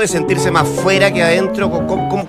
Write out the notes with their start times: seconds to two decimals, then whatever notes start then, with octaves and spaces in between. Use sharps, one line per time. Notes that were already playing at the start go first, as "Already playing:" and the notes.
0.09 F#3
0.16 A4
0.27 C#3
0.38 A4
0.44 C#2
0.60 C#2 A4
0.78 F#3 C5
0.95 C#3 C#5
1.11 A3 D#5
1.29 A3 D#5
1.38 C5
1.46 A3 C#5
1.63 D#2 D#5
1.74 C#5
1.79 D#2 D#5
1.96 C#3 F#5